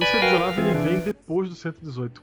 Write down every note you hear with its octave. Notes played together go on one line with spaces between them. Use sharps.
B4 D5 G#5 B5
F#4 A#4 B4 F5 G5 G#5
F5
E3 C4 F4 G#4
E3 D4